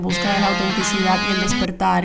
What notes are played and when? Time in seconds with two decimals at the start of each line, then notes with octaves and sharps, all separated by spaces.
0.11 F3
0.25 G#3
0.38 F3
0.70 A3
0.80 G#3
1.50 B3